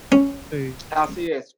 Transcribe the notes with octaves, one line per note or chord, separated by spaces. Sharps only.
C#4